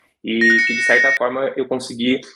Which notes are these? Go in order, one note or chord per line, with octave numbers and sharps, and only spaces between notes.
A#6
F#6
C#7
E7